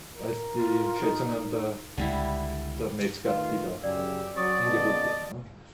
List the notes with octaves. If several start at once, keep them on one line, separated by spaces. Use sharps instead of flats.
A#4
F4
D#4
C#2 D3 G3 G#3 E4
D#3 A3 F4 B4
F#2 C#3 G4 D5 E6
F#3 C#4 D5 F#5 C#6 D#6
A#2 C#3 B3 D#5 A5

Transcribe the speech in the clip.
als die Schätzungen der, der Metzger, die da hingeholt wurden. Ne?